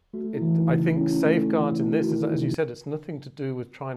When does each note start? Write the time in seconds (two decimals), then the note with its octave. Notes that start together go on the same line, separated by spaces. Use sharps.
0.13 A3 F#4
0.35 E4
0.42 E3
0.55 D#4
0.69 C#3
0.76 E4
0.96 C#4 E4
1.25 A3
1.52 E3
1.79 A3 E4
2.00 F#4
2.07 D#3
2.22 D#4
2.35 C3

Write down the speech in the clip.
it. I think safeguards in this is as you said, it's nothing to do with trying